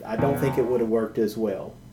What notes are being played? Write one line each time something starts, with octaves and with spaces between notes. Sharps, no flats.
E2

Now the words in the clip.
I don't think it would have worked as well.